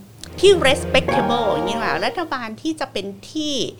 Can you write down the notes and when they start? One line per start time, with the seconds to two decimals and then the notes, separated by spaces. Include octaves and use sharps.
0.14 E2 D#3 F3
1.09 D#2 A#3 A#4 C#5 G5 G#5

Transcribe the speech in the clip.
ที่ respectable อย่างนี้ดีกว่ารัฐบาลที่จะเป็นที่